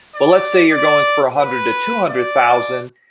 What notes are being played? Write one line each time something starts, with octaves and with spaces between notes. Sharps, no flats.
D5
D5
B4
D5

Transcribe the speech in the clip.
But let's say you're going for 100 to 200,000,